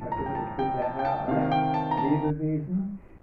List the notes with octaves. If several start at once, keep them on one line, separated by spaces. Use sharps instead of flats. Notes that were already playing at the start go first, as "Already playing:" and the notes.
Already playing: A2 F3 A5
A#5
G5
A5
G5
A5
G5
A5
C3 D#3 F5
G5
A5
A#5
A5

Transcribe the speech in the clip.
Kapitel, ich bin der Herr aller Lebewesen,